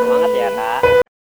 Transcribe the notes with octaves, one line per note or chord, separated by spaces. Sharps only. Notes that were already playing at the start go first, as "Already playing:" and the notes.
Already playing: B4
B4